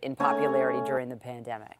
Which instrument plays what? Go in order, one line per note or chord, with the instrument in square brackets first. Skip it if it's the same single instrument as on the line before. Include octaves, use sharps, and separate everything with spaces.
[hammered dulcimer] A3 C#4 G#5 A#5